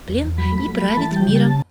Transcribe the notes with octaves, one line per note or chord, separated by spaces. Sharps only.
E2
E2
F#3 B5
A3
F#3
A3
E3 A5
G3 G5
C#3
A5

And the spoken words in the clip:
плен и правит миром